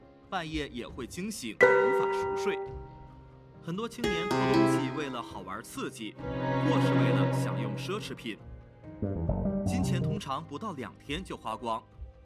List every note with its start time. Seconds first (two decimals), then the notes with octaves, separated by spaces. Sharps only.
1.61 G3 B4 A#5 B6
4.04 G#4
4.31 C3
4.54 E4
6.18 C3 F3 C#4 D#4 B4
9.02 G2
9.16 E2
9.28 F#1
9.45 G3
9.66 F#2
9.83 C3
10.01 D#3